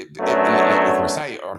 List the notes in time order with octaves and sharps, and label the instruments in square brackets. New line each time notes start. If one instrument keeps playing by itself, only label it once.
[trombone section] F#2 F#3 A3 B3 D4